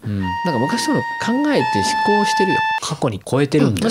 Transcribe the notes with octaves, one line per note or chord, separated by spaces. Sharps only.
A#5
A5
A5